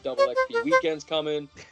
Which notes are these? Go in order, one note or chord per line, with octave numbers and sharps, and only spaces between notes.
C#5
C5
A#4
C5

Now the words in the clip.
double XP weekends coming.